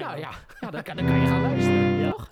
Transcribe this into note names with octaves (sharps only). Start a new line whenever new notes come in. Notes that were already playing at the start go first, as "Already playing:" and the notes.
E2 C3 B4
G2 F4